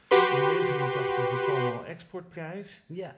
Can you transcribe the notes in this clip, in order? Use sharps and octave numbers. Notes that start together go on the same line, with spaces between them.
F#4 G4 B4 C6